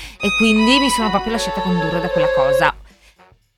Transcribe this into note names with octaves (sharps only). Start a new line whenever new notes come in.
D#6
B5
F#4
A4 C#5
C5 C#5